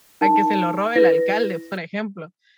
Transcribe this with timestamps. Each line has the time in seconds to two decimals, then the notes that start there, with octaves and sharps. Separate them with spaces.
0.21 D#4 A#4 A5
0.96 E4 B4 A#6